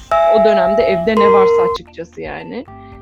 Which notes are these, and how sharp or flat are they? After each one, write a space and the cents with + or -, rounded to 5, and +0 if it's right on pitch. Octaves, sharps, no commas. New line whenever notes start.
E5 +20 G#5 +0 E6 -25
A#4 -5 C6 -20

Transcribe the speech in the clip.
o dönemde evde ne varsa açıkçası yani.